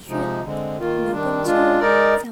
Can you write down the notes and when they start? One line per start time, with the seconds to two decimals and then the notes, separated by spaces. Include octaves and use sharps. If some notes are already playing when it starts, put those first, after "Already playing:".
0.08 C3 F3 G#3 D#4
0.43 D3 G#3 C4
0.77 D#3 A#3 F4
1.12 D#3 G3 D4
1.45 G#3 D4 F4
1.80 G#3 D#4 A#4 D5